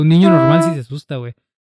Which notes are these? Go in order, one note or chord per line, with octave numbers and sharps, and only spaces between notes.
E4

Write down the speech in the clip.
Un niño normal sí se asusta, güey.